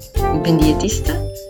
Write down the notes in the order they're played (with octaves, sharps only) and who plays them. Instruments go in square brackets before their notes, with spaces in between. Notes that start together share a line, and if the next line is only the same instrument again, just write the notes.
[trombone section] A#2 F3 A3 G4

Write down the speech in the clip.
Ik ben diëtiste